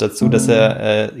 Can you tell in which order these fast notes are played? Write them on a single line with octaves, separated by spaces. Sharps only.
A3 C3 C4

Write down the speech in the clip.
dazu, dass er äh,